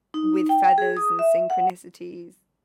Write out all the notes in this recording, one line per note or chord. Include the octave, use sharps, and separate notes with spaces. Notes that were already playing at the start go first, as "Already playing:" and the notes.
D#4
G5
G#4
D#6
E5
F#5